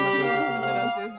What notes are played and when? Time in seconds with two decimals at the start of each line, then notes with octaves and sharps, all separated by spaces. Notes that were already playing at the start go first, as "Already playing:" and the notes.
Already playing: G4
0.22 F5
0.62 F5